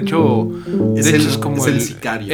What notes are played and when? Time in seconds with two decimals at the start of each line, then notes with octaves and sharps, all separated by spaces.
0.01 G3
0.19 A2 A3
0.37 F3
0.66 F3
0.73 G3
0.80 A2 A3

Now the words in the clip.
hecho, Es de el- hecho es como es el sicario.